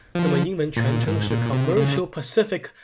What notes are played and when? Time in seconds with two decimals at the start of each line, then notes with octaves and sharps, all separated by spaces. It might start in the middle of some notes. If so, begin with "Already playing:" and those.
0.15 F3
0.76 A#2
1.08 G#2
1.30 A#2
1.53 C3
1.77 C#3